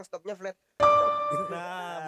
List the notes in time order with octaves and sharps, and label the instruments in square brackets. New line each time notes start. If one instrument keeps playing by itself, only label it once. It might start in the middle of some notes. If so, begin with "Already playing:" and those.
[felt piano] D5 D6